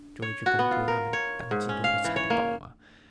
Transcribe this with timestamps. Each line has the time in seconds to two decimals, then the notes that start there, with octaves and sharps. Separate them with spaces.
0.22 C#5
0.46 F#4
0.59 B3
0.71 F4
0.88 A#4
1.13 C#5
1.51 G#2
1.69 C#4
1.84 F5
2.04 E3
2.16 C#5
2.30 A#3